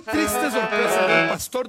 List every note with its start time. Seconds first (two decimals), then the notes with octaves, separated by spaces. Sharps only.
0.07 A3
0.14 G#3
0.33 B3
0.52 A3
0.71 G#3
0.86 E3
0.90 F#3
1.08 E3